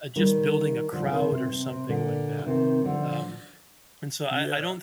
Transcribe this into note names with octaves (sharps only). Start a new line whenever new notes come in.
D#3 G3
D3 F3
D3
C3 D#3
C3
C3
C3
A#2 D3
C3 D#3
D3 F3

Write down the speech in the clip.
uh, just building a crowd or something like that. Um, and so I, yeah. I, don't